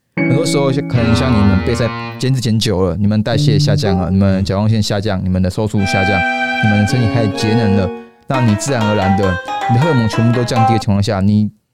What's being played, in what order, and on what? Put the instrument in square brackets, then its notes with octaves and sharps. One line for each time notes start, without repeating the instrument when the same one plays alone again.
[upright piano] E3 C#4 C#7
[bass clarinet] E2 [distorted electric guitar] A#2
[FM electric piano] D3
G4
[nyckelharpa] B3 E5 [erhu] G5
[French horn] C#3 [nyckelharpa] C#5
[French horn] A#3 [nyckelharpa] F#4 G#5
[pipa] D#4
E4
C#4
A#4
G3
C5
G#4
G3
A#4
E4
G#3
C4